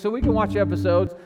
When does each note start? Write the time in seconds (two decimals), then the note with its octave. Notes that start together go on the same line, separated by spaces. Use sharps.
0.22 G2 D4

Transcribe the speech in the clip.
so we can watch episodes.